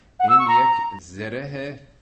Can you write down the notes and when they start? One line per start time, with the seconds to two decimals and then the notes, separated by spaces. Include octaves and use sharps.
0.19 F#5
0.29 E6
0.38 C#6
0.48 A#5